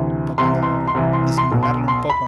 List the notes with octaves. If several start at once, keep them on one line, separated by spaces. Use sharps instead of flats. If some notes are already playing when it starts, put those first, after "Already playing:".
Already playing: D2 C3 E3
C2 C3 E3 C6
C6
C6
C2 C3 E3
C6
C6
B1 B2
C6
C6
B5